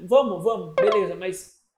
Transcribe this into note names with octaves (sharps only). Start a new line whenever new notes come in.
C5 D5 E5 C6